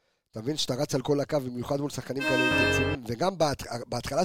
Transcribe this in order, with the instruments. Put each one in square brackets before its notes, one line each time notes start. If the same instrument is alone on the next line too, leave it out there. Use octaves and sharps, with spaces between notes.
[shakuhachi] D#4 [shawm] C5 [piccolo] E7
[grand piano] F#1 C#3 D5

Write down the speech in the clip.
אתה מבין שאתה רץ על כל הקו, במיוחד מול שחקנים כאלה אינטנסיביים, וגם בהת- בהתחלה